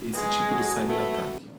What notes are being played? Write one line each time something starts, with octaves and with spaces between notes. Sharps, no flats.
G#3 B3
F#4 A4 C#5
A3 B3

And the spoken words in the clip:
esse tipo de cyberataque.